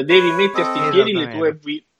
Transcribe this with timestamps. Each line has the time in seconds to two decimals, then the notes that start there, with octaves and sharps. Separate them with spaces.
0.09 B4 C#5
0.54 C4 A4 D#5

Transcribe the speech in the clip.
Devi metterti in piedi le tue